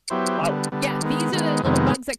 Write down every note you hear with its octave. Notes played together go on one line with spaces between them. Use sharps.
F#3 B3 E4 G4 C5
D3 G3 B3
D3 G3 B3
D#3 G#3 B3
D#3 G#3 B3
F2 C3 D#3 G#3 B3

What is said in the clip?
Flowers, Yeah, these are the little bugs that